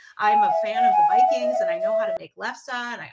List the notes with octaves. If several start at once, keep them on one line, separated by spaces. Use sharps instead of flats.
G#5
F#5
E5
F#5
G#5
F#5
E5
D#5
F#5
E5
E5